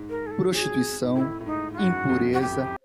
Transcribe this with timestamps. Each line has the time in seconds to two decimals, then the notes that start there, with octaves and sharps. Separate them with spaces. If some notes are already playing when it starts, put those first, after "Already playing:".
Already playing: G#2
0.10 A#4
0.27 G#4
0.31 A4
0.53 G#4
1.03 G#2
1.15 A2 E4
1.40 A2
1.46 G#2 D#4
1.73 F4
1.78 F#2 F#4
2.09 F2
2.33 F#4
2.41 G4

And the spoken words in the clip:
prostituição, impureza,